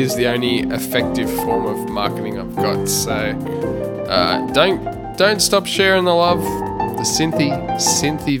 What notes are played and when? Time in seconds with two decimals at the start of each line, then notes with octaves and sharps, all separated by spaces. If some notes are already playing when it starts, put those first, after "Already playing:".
Already playing: A#2 G3
0.10 D#5
0.28 F5
0.46 F2 C3 G3
0.92 D#5
0.98 F2 C3 F3 D5
1.25 A#4
1.38 A5
1.51 A#2 G3 A5
2.04 A#2 F3
2.57 G2 D3 G3 G5
3.10 F2 D3 F3 F5
3.45 A#4
3.63 A2 C5
3.66 G3
3.80 D5
3.98 D5
4.15 F2 D#3 G3 D#5
4.33 A5
4.51 G5
4.68 G3 F5
4.72 A2
4.86 F5
5.04 G5
5.22 A#2 F3
5.74 A2 G3
6.27 G2 D#3 G3 A5
6.46 A#5
6.62 A5
6.80 A#2 G3 A5
6.98 A5
7.16 G5
7.33 A2 F3 D#5
7.51 F5
7.68 G5
7.86 G2 A5
7.89 F3
8.03 G5